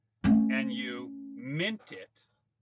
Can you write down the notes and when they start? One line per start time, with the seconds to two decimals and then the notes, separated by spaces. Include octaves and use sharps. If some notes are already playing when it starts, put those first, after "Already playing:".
0.24 A3 C#4